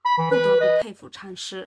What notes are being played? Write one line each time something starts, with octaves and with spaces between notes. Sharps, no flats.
B5
E3
B4
D#5